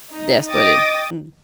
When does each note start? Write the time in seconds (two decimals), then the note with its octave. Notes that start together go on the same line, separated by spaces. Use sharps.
0.11 D#4
0.50 D#5 G5 D6 D#6 A6 A#6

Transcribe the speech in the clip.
Det står inn. Mm.